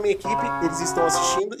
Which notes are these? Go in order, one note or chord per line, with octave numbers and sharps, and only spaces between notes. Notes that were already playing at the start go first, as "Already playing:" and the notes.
C#3
C#4
B5
F#4
G4
F3